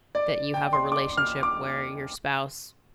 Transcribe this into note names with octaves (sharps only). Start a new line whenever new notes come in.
D5
G5
C6
D6
F6
D6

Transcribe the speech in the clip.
that you have a relationship where your spouse